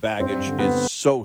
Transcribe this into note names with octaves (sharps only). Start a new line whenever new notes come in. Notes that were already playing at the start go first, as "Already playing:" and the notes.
G2 C4
D3
B3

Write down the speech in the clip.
baggage is so